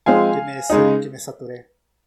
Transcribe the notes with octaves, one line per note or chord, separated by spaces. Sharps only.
F3 G#3 C4 F5 G#5
C#3 G#3 D#4